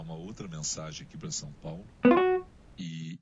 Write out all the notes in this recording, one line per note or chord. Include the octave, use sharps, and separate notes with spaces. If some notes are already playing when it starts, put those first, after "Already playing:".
B3
F4
F#4